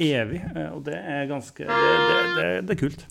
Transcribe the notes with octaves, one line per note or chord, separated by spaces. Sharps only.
A#3 F4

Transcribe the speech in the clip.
evig. eh, Og det er ganske Det, det, det, det er kult.